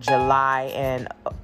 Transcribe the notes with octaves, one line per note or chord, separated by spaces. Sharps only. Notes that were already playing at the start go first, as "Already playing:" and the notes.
G#5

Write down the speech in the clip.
July, and uh,